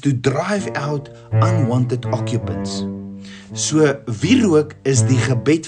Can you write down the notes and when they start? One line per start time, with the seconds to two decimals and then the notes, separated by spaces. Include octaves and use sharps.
0.59 A#2
1.32 A2
2.04 A2
2.40 G2
3.50 A2
4.22 G2
4.95 A2